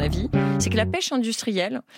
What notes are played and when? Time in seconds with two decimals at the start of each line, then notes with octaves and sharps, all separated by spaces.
0.01 D1
0.33 C#3 G3
0.60 F#2